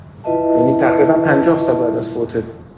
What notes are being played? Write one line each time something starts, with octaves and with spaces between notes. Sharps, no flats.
E4 F4 B4 D#5 E5 A5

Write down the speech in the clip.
یعنی تقریبا پنجاه سال بعد از فوت